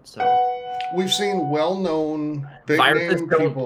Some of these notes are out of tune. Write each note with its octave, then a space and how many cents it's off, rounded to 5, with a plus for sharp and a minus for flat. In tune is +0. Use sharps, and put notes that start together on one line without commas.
B4 +0 F#5 +0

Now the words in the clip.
So We've seen well-known big viruses name don't people.